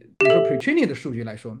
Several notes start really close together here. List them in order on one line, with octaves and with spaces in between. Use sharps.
G4 E5 A4